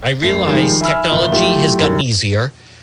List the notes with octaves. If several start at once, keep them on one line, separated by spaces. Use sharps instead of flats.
F#2 A3 C7
D#3 F3 G3 G#3 D#4
E5 G#5 B5 E6 F6
F#1 F3 E5 G7
F#3 A3 E4 F4 G4
F#2 D#3 G3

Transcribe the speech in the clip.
I realize technology has gotten easier.